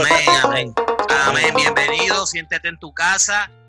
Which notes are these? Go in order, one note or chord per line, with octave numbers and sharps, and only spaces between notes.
E4
F4
C#4
A#3
A#3
G#3
A#3
G#3
A#3
C4
A#3
G#3
A#3
A#3
G#3